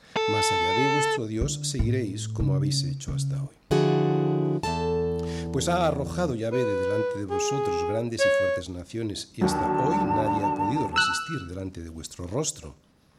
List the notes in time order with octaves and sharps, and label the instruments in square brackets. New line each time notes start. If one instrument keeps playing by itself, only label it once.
[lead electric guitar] A4
[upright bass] D3
A2
C#3
C#3
[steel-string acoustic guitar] D3 F3 E4 F#4 G#4
E2 A#2 A4 A5
[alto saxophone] B4
G#4
C#5
[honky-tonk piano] D#2 F#3 [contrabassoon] D3 [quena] A5
[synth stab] E6 F#6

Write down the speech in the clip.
Mas allá ve vuestro Dios seguiréis como habéis hecho hasta hoy. Pues ha arrojado Yahvé de delante de vosotros grandes y fuertes naciones, y hasta hoy nadie ha podido resistir delante de vuestro rostro.